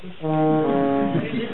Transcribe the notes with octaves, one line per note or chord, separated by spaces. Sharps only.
D#3
C#3